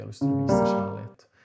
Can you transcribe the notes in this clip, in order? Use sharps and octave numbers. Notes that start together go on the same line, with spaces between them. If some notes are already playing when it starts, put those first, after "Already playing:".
C#3
G3 A#3